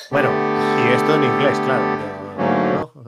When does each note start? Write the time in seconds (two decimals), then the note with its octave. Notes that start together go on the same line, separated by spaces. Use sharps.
0.12 D3 A3 B3 G4 A4
2.37 G#2 D3 F#3 A3 A#3 C#4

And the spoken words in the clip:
Bueno, y esto en inglés, claro. ¿no?